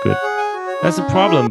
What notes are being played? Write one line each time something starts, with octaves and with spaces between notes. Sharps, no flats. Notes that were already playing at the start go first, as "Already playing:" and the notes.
Already playing: C#5
F#5
G#4
G#5
F#4
C#5
D#4
C#4
E4
G#4